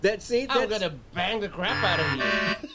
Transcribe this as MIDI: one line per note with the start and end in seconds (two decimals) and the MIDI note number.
1.69 2.13 43
1.69 2.13 49
1.69 2.13 89
1.69 2.13 92
1.69 2.13 93
2.19 2.52 56
2.19 2.52 57
2.19 2.52 66
2.19 2.52 67
2.19 2.52 74
2.19 2.52 91